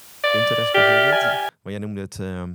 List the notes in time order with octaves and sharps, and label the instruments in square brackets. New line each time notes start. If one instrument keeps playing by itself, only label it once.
[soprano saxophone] D5
[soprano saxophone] G4 [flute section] D5 E5 F6
[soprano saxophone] G#5